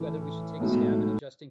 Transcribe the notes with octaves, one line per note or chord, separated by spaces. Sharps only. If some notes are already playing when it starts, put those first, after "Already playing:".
Already playing: A2 E3 A3 C#4
B1 A2 G#3 D#4 F#4